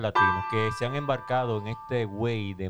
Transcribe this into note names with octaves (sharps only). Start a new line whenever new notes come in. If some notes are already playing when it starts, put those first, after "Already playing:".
A5 B5 D6 G6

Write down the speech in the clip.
latinos, que se han embarcado en este way de